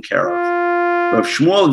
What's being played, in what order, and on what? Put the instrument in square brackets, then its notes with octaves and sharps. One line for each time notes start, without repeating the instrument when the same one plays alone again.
[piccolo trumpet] F4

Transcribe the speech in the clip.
care of. Rav Shmuel